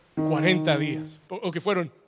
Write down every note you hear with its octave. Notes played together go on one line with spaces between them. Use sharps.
D#3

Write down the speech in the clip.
40 días o que fueron